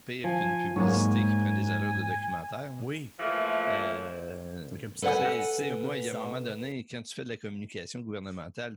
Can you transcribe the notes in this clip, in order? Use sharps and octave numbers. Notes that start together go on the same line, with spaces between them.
F3 G#5
G#2 F#3 G#3 A#3 C#5 G#5
A#2 E3 F3 A3
A4 B4 C5 F#5 G#5